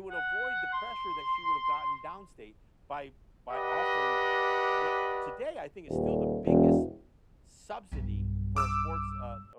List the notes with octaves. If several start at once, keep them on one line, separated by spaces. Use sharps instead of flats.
F#5
C6
G4 B4 D5 D#5 F#5
D#1
E1
B1 G2
D6 E6